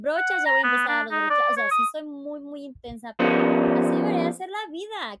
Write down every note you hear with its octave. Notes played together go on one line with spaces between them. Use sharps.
F#5
A#5
B3
D4
D#4
D5
C#5
D#6
F3 G3 B3 C#4 A#4 C5